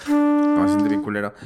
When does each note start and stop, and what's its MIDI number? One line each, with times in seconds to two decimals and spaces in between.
0.08 0.97 62